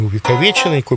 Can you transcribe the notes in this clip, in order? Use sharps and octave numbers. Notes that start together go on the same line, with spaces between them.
F#3 B3
C4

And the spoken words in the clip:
увековечен, никакой